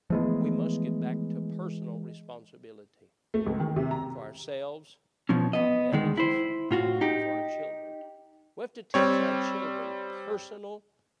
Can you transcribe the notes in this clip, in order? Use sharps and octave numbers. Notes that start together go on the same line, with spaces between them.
E3 F3 G#3 A3 B3
A3
C#2
D#3
C3
A#5
B2 F3 C#4
B3 D#5
D2 D#3 G#3
E4 C5
A2 F4 F#4
D#4 G4
G3 C4 C#5